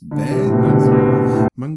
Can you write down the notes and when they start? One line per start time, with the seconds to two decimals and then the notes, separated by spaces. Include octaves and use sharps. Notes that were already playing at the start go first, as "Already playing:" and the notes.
0.11 D3
0.31 C3
0.46 A2
0.52 B2
0.65 D3
0.73 C3
0.83 C3
0.92 B2
1.25 B2
1.33 A2